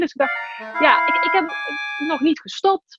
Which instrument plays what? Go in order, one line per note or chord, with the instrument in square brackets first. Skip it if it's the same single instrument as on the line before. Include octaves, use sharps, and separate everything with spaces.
[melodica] D5 F5 F#5
A#5
A3
E4 F5
G#5 D6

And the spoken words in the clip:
Dus ik dacht, ja, ik, ik heb nog niet gestopt.